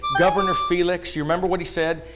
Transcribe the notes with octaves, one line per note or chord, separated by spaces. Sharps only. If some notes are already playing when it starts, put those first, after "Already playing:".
D6
G5
G#5
D6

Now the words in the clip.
Governor Felix, you remember what he said?